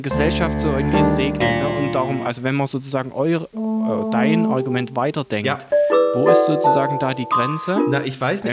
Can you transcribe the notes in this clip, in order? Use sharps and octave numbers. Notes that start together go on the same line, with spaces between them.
D2 C5
D#3 G3 D4
A#2
A3
G4
D5
E4 G#4 B4 D6 E6
E4 F#4 A4 B4 D5 F#5
A#4 C5 E5 A5
C6 D6 D#6
D4 F4 A#4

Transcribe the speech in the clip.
Gesellschaft so irgendwie segnet, ne, und darum, also wenn man sozusagen euer, äh, dein Argument weiterdenkt, ja. Wo ist sozusagen da die Grenze? Na, ich weiß nicht.